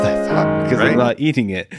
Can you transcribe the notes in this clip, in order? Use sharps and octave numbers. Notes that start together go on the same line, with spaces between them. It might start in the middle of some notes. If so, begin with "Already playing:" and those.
Already playing: G#3 C#4 F4 C5 D#5
F#2 D#3 G#3
A#2 F3 G#3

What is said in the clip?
that thought because right. I'm not eating it.